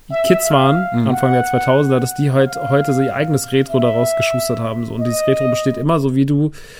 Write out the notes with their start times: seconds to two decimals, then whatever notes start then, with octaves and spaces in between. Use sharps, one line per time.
0.11 E5
0.43 F5
1.09 F#5
2.39 F5
3.70 E5
5.00 D#5